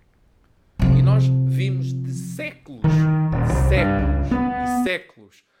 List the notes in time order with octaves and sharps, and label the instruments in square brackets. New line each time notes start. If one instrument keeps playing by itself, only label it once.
[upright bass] C3 F3
[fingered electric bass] D#3
D#1
C2
G2
C#2
B3